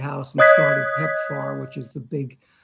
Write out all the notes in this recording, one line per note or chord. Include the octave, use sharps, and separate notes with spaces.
C#5 D#5 D#6 F#6 G#6 B6